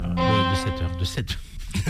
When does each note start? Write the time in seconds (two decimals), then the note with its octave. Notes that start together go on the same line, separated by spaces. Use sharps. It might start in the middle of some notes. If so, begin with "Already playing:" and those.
Already playing: F2
0.16 C4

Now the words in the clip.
de, de 7h, de 7